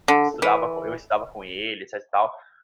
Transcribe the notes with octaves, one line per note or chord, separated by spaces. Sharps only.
D3
E3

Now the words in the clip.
estudava, eu estudava com ele, etc tal.